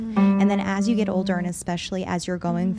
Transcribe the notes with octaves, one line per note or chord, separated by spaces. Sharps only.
G3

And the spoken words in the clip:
Mhm. And then as you get older, and especially as you're going Mhm.